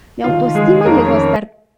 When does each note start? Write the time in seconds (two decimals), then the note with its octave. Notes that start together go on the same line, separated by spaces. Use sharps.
0.24 D#2 D#3 F4
0.55 G#3 G#4
0.85 F2 D#3 A#3 A#4
1.05 C#4 C#5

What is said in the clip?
Mi autoestima llegó a estar